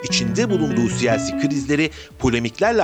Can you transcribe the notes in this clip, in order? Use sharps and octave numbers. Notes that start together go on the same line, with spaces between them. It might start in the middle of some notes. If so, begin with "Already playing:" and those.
Already playing: B4
F#3
B2
A3
F#3
B2
C#4 E5
C#4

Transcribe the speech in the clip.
içinde bulunduğu siyasi krizleri polemiklerle